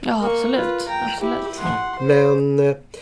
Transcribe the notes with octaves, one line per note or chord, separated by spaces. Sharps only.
A#3 C#6
F4 B4
G5 A#5
E4 G4
F#5 C6
C5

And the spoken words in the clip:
Ja, absolut. absolut. Men eh,